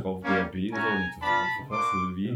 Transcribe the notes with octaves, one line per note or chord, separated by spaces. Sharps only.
G3 A#3 C#4
A3 C#4 F#4 G#5 A#5
B3 D4 F4 A5 B5
A#3 D4 F#4 C6 D6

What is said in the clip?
drauf DRB so und ich so, was, wie?